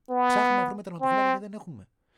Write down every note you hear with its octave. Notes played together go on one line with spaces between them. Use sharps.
B3
C4